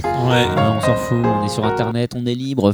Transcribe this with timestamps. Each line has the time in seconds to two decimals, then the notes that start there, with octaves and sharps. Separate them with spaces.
0.04 F#1 F4 G#4
0.30 F#4 A#4
0.44 F#2 D#3
0.57 C#5 F5
0.83 C2 C5 D#5
1.24 A#2 F3 G#4 C5
1.63 G#1 F#4 A#4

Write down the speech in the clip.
Ouais. Euh, on s'en fout, on est sur Internet, on est libre.